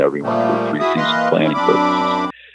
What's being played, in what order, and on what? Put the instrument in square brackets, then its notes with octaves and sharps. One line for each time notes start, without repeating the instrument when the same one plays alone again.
[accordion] A#2 F3 G3 A3 A#3
E4 F#4 G#4 E5 D#6
E3 A#3 B4 D#5 F5 C6
G#2 C#4 E4
F#2 C4 D4 B5 D6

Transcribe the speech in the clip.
everyone for preseason planning purposes.